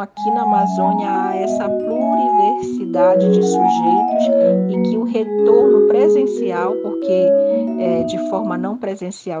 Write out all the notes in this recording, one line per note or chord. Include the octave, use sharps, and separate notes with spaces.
G#3 G#5
F#5
G#3
G#5
F#3
E5
C#4
G#5
B3 A#5
E4 G#5
F#4 F#5
B3 E5
G#3 D#5
F#4
D#4 D#5
E5
A#3
G#5
F#4 G#5
F#4 G#5
B3
B3
E4
E4 C#5
F#3 B4
G#4
C#4
A#4
E4 F#5
G#5
A#3
A#5
E4 G#5
F#5
B3
E5
A#3 D#5
D#5
E4 C#5
F#3 B4
F#4
A#3
A#3
G#3
G#3 G#4
C#4 G#4
A#4
G#4
C#4
F#4
G#3 G#4
G#3
B3
F#4
G#3 A#4
F#4 B4
E4
E4
C#4 C#5
G#3
D#4
A#3
F#4 E5
B3
D#4
D#4
B3